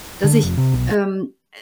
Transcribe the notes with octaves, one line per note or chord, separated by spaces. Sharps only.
D3
F1
C3
B1